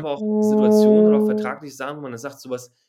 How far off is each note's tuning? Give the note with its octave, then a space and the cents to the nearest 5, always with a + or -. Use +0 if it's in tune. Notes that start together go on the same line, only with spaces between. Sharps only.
G#3 +45